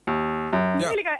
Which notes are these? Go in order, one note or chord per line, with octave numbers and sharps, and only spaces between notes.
D#2
F#2